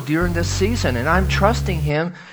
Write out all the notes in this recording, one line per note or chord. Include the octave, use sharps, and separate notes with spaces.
F#1
C#2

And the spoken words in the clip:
during this season. And I'm trusting Him,